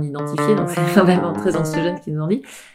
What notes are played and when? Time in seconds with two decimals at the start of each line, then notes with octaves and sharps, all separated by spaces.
0.19 D3
0.38 D3
0.58 F3
0.77 F3
0.96 G2
1.15 G2
1.35 G#2
1.54 D#3
1.74 D4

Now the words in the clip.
identifié, donc c'est quand même très anxiogène ce qu'ils nous ont dit.